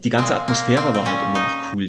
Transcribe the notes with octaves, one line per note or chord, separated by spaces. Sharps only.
A#2 G#3 C4
A#3
C4
C4
A#2 G3 C#4
D#4